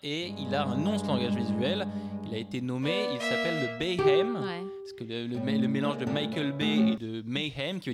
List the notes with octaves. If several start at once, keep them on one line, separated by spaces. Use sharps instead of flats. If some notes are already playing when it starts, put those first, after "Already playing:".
G2 G#3
B3 D5
A#3 E5
G4
A2 G3
D3 G#3 A#3
D2 G2 A#2 D3 A3 A5
C#3 B4 E5
A3 B3 D#4 E4 F#4 G#4
A2 F3 G3 C#4 D4 F#4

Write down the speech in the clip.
et il a un nom ce langage visuel. Il a été nommé, il s'appelle le Bayhem. Ouais. Parce que le, le mé- le mélange de Michael Bay et de Mayhem, qui veut